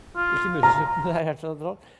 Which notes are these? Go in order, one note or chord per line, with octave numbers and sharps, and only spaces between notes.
F4
F4 A#5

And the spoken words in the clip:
Ikke musesuppe, men det er helt sentralt.